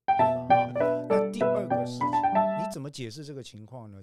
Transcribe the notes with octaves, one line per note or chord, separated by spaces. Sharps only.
G5
B2 E5 A5
B2 D5 G5
D5
D4 B4 E5
G3 A4 D5
B2 B4 E5
B2 D5 G5
D4 B5
A5
G5
G3 E5 A5